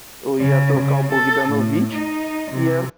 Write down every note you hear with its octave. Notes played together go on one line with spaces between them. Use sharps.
C#3
C#3
A4
A2
D#4
C3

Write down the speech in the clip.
Eu ia trocar o Bogdanovic e